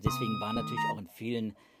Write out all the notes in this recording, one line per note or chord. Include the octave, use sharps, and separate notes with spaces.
C3 B3 D#6
D#3 A3
A#5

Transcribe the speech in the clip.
Deswegen war natürlich auch in vielen